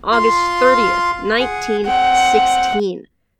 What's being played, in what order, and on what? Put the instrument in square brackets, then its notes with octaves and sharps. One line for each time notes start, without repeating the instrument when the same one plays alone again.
[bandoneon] F4 F5 C6
G#4 F#5
[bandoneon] C4 G5 [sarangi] F#5